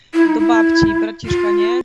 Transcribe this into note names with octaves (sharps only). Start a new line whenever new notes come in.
E4
D#4
E4
F4